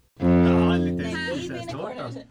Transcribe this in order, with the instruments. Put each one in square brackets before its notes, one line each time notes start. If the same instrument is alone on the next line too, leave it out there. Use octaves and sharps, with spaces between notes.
[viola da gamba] F2